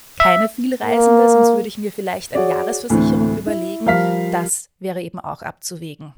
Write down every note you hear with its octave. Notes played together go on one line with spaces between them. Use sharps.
E5
A#3
F#4 G#4 C#5 D5
D2 A2 E3 C4
E4
F3 G3 A#4 F5 F6 B6